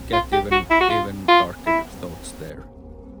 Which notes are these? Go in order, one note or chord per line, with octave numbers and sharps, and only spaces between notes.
F4
G4
F#4
E4
F#4
F4
F4
E4